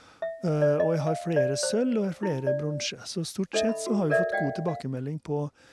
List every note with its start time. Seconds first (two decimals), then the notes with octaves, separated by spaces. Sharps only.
0.22 E5
0.62 D5
0.80 D#5
1.07 F5
1.36 D5
1.63 C5
2.23 E4
2.47 D5
3.53 D4 A4 D#5 E5
3.69 B5
3.86 F#4
4.10 A4 A#4 D5 E5
4.32 D5 D#5 F5 G5
4.68 F5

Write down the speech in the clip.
Uh, og jeg har flere sølv og jeg har flere bronse. Så stort sett så har vi fått god tilbakemelding på